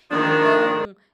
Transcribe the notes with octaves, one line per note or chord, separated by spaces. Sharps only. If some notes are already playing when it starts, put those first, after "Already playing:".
G#2 D#3 F3 D4